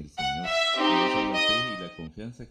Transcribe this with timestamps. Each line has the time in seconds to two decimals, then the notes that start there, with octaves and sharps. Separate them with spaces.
0.17 F#5
0.46 E5
0.76 C4 D#4 G4
1.35 D#5